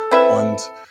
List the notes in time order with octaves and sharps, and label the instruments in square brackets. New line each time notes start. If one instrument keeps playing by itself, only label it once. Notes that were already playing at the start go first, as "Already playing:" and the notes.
Already playing: [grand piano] A4
[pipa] C4 E4 B4 E5